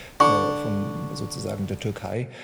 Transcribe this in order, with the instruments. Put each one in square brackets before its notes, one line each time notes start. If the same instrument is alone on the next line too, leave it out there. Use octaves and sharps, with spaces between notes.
[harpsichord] D3 [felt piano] C#6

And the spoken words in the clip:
äh, von sozusagen der Türkei